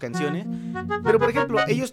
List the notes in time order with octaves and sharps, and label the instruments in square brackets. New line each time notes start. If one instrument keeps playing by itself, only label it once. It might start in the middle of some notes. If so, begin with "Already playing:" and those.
[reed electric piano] F3 [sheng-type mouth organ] F#4
[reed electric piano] A#3
[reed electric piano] F#2 [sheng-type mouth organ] F#4
[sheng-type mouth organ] G#4
[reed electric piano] C#3 [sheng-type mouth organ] F#4 A#4
[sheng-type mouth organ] G#4 B4
[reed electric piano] C#4 [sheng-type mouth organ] A#4 C#5
[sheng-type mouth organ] D#5 F#5
[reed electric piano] D#3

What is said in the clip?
canciones. Pero por ejemplo, ellos